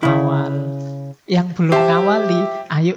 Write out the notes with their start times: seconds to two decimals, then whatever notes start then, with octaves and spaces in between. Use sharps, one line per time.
0.03 C#3 E4
1.72 G4 C5 E5 A5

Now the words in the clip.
awal. Yang belum mengawali, ayo